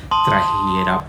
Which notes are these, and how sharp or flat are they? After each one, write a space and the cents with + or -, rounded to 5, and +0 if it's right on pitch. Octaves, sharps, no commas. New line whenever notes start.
A5 +0 C6 +0 D#6 +0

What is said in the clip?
trajera